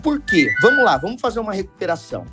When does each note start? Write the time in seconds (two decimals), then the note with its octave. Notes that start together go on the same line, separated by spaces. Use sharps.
0.28 A6
0.37 C7
0.46 B6
0.55 F#6